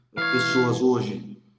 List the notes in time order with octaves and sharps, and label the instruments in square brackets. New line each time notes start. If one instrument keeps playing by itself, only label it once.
[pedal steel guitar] E3 C#5 [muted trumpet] F5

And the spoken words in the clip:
pessoas hoje